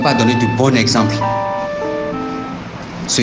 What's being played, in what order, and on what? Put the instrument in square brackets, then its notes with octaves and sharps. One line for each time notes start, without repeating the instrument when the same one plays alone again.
[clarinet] A5
[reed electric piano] D3 [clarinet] G4
[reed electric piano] D4 D6 [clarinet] D5
[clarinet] D5 [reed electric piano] G5 A#5 B5
[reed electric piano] D#4 A4
[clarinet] C4